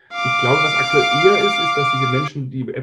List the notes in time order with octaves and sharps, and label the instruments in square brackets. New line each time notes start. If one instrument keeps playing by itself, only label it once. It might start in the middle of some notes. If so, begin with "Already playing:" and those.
[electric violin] F5 D6